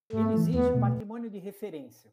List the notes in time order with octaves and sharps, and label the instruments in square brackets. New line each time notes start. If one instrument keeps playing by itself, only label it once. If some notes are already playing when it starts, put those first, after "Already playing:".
[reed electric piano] G#2 [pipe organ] A3
[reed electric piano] E3 A3
[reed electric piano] E2 [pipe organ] B3
[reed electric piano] B2 A3